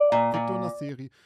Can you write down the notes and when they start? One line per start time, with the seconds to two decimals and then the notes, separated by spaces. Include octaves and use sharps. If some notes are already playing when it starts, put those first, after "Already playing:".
Already playing: D5
0.12 A#2
0.34 A#2